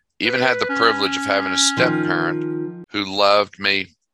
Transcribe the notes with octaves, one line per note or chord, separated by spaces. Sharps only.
B4
C#4
D#3 F3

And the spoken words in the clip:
even had the privilege of having a step parent who loved me